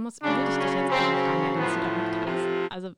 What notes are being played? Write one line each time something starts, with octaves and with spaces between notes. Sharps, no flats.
C#3 F#3 D4
C#4
C#3 F#3 C4
A2 F3 B3
C3 F3